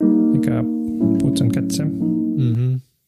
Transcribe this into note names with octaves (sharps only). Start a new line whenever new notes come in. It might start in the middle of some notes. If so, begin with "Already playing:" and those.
G3 A#3 D#4
A2 F#3 A3 C#4 E4
F3 A#3 D#4